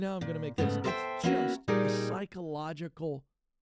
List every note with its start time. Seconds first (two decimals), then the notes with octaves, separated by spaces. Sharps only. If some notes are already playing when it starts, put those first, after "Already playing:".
0.21 A#2
0.58 G#2 C#3 A3 B3
0.84 A4 A#4 C5 D#5 E5 G5
1.23 A#3 B3 C#4 E4 F#4
1.68 A#2 G3 D#4 G#4 A#4 D5